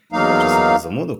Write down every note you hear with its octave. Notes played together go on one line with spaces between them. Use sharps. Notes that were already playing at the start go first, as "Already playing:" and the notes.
E2 F#3 A#3 D#4 F5